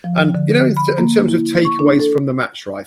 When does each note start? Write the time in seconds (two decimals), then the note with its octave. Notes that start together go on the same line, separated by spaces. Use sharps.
0.04 F3
0.35 D3
0.77 B5
0.98 A#3
1.28 E4
1.65 C#6
1.79 D4
2.00 A4